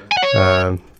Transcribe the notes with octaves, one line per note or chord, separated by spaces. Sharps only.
G#5
F#5
C#5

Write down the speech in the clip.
Um,